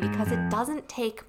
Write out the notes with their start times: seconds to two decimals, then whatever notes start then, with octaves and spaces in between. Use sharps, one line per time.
0.02 G#2
0.26 F2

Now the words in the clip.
because it doesn't take